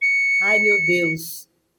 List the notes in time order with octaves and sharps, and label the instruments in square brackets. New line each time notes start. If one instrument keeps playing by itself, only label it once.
[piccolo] C#7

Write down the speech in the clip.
Ai, meu Deus!